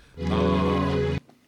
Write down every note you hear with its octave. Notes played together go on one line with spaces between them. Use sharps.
E2 C#3 F#3 G#4 B4